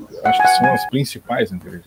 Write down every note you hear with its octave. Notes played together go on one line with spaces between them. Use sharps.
F#5
G#5
F#5
G#5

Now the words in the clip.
Acho que são as principais na igreja.